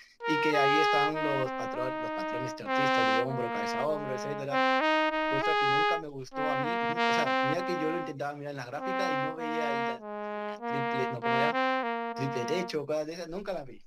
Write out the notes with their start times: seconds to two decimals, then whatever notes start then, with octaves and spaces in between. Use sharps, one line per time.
0.23 A#4
0.53 G#4
1.15 D#4
1.45 C4
1.75 D#4
2.67 C4
3.28 A#3
3.89 G#3
4.50 C4
4.81 D#4
5.11 D#4
5.42 G#4
6.34 C4
6.64 A#3
6.95 A#3
7.25 C4
7.56 C4
8.78 C4
9.39 A#3
10.01 G#3
10.61 A#3
11.22 A#3
11.53 C4
11.83 A#3
12.14 A#3